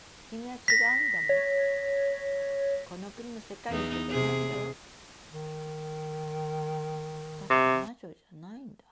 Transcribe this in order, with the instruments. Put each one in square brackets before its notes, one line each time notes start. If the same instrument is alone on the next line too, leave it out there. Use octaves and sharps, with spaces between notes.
[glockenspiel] A#6 B6
[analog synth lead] C#5
[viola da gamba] E2 B3 D#4
C3 G#4
[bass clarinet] D#3
[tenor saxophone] C3